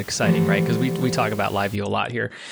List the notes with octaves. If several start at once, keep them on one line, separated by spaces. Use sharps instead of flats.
G#2 E3 F3 G3 A3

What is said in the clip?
exciting, right? Because we we talk about live view a lot here,